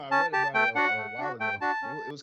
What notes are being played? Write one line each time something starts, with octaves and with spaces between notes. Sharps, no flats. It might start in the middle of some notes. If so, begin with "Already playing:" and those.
C#4 A5
G4 A5
A3 G5
D4 F#4 F#5
A3
D4 F#4
A3 G5
D4 F#4 A5
C#4